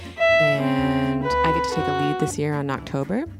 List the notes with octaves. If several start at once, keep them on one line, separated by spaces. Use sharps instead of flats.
E5
C4
B4
F#4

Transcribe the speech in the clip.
And I get to take a lead this year on October.